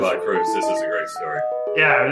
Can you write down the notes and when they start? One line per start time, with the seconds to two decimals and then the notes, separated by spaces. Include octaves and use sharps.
0.15 A4
0.35 A5
0.48 E4
0.63 D#5
0.77 A#6
0.93 E6
1.16 F#5
1.36 D#5
1.52 B4
1.67 G#4
1.90 D5